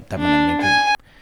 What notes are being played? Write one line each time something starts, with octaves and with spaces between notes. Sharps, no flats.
D4
G#5